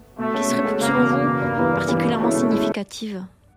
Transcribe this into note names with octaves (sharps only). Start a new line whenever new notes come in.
B2 A3
G#3 C#4 F#4 A4
B2
G#3 C#4 F#4 A4
F#1 A#3
E2 B2
F#1 A#3
E2 B2
G2
E3 G3 B3 E4
G2
E3 G3 B3 E4
B2 A3
G#3 C#4 E4
B2
G#3 C#4 E4